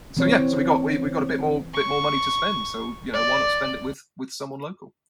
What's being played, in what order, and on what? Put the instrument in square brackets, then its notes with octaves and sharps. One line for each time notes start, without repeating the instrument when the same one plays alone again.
[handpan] E3 C4 C#5
[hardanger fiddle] C#6
D5